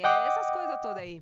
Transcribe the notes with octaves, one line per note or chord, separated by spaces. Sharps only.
D#5 F#5 G5 D6 D#6